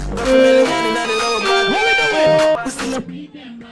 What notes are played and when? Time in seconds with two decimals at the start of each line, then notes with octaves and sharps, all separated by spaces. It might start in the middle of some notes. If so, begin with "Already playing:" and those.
0.24 C4
0.65 E4
1.07 D#6
1.44 G4
1.78 G5
2.14 D#4